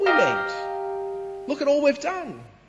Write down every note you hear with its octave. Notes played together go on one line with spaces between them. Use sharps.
G4 D#5 F5 A#5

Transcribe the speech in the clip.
we need. Look at all we've done.